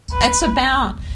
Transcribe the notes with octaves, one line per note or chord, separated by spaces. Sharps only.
B4